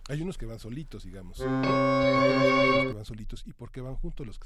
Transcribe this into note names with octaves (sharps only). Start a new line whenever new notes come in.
C3
C#5